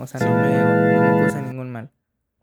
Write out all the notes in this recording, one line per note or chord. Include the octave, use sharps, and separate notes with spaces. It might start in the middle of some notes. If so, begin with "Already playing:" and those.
A#2 E3 G#3 B4 F5 A5